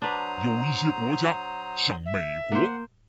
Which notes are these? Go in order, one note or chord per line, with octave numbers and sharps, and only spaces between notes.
F#3 D4 B4 C5 A#5 D#6
E5
A#3 C5 F#5